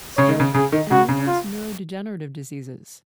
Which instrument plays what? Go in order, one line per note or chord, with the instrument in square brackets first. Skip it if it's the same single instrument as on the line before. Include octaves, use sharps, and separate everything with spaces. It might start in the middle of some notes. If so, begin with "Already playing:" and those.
[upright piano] C#3 [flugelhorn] C#5
[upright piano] D#3
C#3
[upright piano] C#3 [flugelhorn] G#4
[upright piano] D#3
[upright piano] C#3 [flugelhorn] F#4
[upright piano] C#3
[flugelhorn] F4